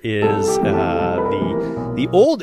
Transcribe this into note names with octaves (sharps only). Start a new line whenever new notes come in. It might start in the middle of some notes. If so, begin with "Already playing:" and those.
C2 A4
G4
C3 E3
A4
C2 A4
B4
A#4
C3 E3
A#4
B1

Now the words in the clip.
is uh, the the old